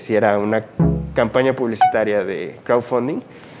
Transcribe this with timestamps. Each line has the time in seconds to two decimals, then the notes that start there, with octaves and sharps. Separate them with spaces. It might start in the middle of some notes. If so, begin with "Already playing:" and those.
0.80 C#2 C#3 E3
1.81 F#5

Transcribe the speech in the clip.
si era una campaña publicitaria de crowdfunding,